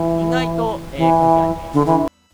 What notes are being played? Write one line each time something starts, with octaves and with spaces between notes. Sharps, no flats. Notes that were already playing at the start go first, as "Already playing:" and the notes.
Already playing: E3
E3
D3
E3